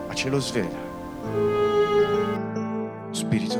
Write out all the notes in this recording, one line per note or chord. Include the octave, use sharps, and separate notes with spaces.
G#4